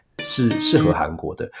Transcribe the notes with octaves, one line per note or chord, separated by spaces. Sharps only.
D5
D#4
D#3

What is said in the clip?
是适合韩国的。